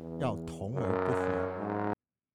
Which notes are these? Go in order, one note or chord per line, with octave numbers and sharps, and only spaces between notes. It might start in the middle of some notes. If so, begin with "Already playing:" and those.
Already playing: E2
F#2
G#2